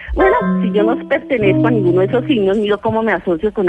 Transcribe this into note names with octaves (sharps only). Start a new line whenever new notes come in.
C5 D#5 E5 C6 G6 A6
F#3
E4
C3 D#4